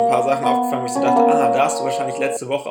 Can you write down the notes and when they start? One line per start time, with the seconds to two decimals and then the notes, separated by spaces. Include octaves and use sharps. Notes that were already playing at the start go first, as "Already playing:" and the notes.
Already playing: A#3
0.43 B3
0.95 C#4
1.06 B3
1.16 A#3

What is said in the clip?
ein paar Sachen aufgefallen, wo ich so dachte, ah, da hast du wahrscheinlich letzte Woche